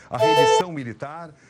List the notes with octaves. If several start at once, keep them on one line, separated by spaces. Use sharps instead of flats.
A4 E5
B4